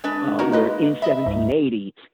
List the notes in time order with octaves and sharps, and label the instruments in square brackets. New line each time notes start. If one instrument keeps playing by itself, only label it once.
[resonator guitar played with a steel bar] G#3 D4 B4
[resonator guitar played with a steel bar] A#3 [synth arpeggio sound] D#4 F#4 A#4
[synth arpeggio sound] G#3 B4 D#5
[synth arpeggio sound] D#5 B5 [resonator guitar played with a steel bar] E5
[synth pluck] C#2 G#2